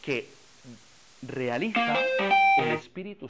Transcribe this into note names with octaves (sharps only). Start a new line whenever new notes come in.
A#3
C5
G3
G5
D#3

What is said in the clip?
que realiza el Espíritu